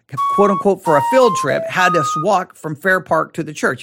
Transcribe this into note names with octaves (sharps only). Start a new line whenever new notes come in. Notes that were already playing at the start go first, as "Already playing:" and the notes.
C#6
A#5
C6
E5
D#6